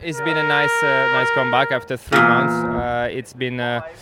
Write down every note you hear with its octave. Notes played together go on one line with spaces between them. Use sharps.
A#4
E2 A#2